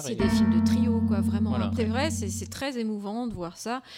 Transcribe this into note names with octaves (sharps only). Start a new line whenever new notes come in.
F#2 A3 A#3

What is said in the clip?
C'est et- des films de trio, quoi, vraiment. Voilà. C'est vrai, c'est très émouvant de voir ça.